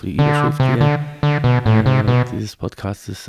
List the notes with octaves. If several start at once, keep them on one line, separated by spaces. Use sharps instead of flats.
D3
C3
D3
D3
B2
A2
C3
B2